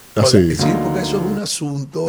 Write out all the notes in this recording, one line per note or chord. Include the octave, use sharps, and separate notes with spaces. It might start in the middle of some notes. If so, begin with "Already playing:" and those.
D2 D3 F#3 A#3 D#4